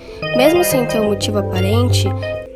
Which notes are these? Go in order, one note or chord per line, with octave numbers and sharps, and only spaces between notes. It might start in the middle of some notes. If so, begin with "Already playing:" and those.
D#3 D#5
D#5
G3
F5
G3 D#5
D#3 C5
G3 D#5
G2
G2
G3
G2 F5
G2
G2
C4
D#5